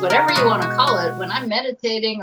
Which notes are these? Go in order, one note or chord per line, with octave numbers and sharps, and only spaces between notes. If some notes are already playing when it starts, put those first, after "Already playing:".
Already playing: C#3 G#4
A#4
F4
B2 G#3 B3 F#4
F#4
F#4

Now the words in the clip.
whatever you want to call it. When I'm meditating